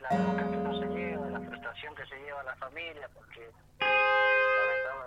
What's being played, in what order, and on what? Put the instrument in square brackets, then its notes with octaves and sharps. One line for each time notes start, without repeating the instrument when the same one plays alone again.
[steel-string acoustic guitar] E2 F#3 G#3 [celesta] F5
[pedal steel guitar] G#4 [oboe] C5